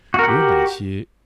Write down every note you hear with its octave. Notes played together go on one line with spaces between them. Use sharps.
F#4 G4 A#4 F#5